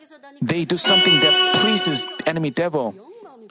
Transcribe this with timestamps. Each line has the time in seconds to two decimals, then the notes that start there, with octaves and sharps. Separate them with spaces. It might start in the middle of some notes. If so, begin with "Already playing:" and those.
0.85 F#4 F#6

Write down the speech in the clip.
they do something that pleases enemy devil.